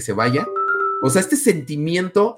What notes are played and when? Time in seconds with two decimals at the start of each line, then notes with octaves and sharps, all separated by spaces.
0.20 D5 D#6
0.38 D#6
0.47 G4
0.56 E6
0.68 F6
0.74 G4
0.80 E6
1.02 D#4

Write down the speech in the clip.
se vaya. O sea, este sentimiento,